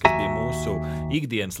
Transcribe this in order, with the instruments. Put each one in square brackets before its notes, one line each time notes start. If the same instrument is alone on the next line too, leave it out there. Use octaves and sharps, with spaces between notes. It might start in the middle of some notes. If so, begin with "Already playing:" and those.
[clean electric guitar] D#2 F#4 E5 G#5 A#5